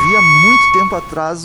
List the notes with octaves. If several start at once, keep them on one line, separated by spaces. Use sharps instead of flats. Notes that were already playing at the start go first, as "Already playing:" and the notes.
Already playing: C#6